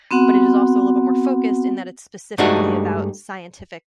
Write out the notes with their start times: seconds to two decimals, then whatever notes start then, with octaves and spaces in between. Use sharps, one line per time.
0.11 B3 C4 F#4 F#5
2.38 G2 G#3 A3 D4 D#4 F#4